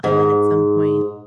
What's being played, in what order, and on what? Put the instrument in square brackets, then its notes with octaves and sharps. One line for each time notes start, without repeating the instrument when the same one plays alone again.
[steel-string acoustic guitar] G#2